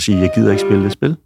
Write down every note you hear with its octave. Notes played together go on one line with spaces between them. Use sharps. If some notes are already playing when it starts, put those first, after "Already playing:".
D#5
G3 F4